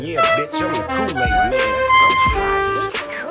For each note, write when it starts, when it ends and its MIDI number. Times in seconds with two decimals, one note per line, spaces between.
0.17 0.39 76
0.53 0.83 63
0.88 1.08 60
1.16 1.45 78
1.52 1.88 72
1.89 2.31 84
2.35 2.86 67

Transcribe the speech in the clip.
Yeah, bitch, I'm the Kool Aid man. I'm hot,